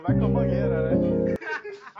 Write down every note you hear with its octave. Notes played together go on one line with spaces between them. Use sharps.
C2 C3 G3 C#4
A#4
C#5
C5
A#4
C5
G2 F3 G#3 C4 C#5
C5
A#4
C5